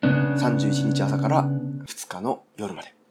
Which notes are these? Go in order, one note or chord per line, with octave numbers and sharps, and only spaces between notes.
C#3 B3 D4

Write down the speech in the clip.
31日朝から 2日の夜まで。